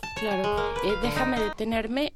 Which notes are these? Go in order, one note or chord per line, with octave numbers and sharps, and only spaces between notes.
A5
C#5
G#5
G#3
A#3
B4
F5
D3
D#4
D#4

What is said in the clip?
Claro, eh, déjame detenerme